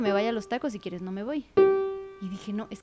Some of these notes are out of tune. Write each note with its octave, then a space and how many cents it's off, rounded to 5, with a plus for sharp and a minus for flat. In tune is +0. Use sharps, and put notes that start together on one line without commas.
G4 -10
G4 -20